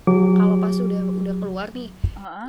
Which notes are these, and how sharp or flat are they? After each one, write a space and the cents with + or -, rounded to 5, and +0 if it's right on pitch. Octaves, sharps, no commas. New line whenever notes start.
F#3 -10 G4 +40 D6 -25